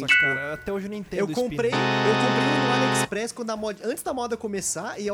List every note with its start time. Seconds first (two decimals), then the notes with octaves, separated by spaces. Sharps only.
0.08 F#6 B6 C#7 E7 F#7
1.72 C3 G#3 F#4 A4 D#5 A#5